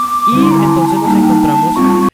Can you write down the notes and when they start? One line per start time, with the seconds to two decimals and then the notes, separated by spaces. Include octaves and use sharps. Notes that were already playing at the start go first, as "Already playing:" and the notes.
Already playing: B3 D6
0.32 D3 G3 C4 E4
0.42 C6
0.51 A#5
0.59 G#5
0.68 A5
0.78 G#5
0.86 A5
0.95 A#5
1.05 G3 A#3 D#4 A5
1.14 G#5
1.22 G5
1.31 A5
1.76 G3 C4 F4 C#6